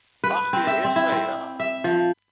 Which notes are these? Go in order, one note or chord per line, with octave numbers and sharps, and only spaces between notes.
B4
C4
E5
C4
E4
C4
E5
F3